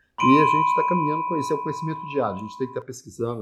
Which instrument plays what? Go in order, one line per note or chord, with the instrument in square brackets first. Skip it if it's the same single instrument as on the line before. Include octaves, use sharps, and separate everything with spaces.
[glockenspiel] B5 C6 D7 D#7